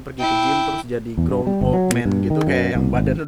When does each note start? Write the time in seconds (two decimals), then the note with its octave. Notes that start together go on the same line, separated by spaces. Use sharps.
0.19 E4 G5
1.17 E2
1.30 G2
1.47 G3
1.61 G1
1.73 F#3
1.90 A#2
2.05 G2
2.30 D#3
2.47 F#2
2.75 C2
2.94 G#1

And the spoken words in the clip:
pergi ke gym terus jadi grown old man gitu kayak yang badan